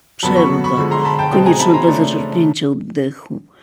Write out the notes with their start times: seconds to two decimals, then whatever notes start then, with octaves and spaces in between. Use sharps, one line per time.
0.23 F#2 D3 F#3 B3 A5 B5
0.36 B5 C#6
0.64 B5 C#6
0.78 D3 F3 G#3
0.91 A#5 C6
1.05 A5 B5
1.19 G5 A5
1.32 B2 G#3 C4 G5 A5
1.46 G#5 A#5
1.60 A5 B5
1.74 A#5 C6
1.87 C#3 F3 A3 D4